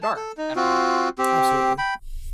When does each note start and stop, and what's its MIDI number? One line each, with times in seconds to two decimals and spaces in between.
0.02 0.12 81
0.16 0.32 69
0.37 0.53 63
0.56 1.09 60
0.56 1.09 65
0.56 1.09 66
1.18 1.73 60
1.18 1.73 67
1.78 1.94 79
1.78 1.94 83